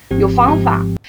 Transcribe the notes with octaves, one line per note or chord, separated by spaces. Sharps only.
G#1 G#2 F3 C4 G4
G#1 G#2 F3 C4 G4